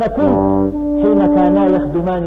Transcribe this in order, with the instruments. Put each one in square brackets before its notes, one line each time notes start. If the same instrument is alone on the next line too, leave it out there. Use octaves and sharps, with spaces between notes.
[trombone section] G2
D4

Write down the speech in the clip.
كنت حين كانا يخدمان